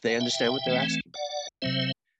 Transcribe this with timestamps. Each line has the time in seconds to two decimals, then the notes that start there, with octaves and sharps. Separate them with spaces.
0.10 F#5
0.20 E5 G5
0.67 E3 A3 C4
1.14 D5 F#5
1.62 C3 F#3 C4 C5 E5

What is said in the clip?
they understand what they're asking for. Okay,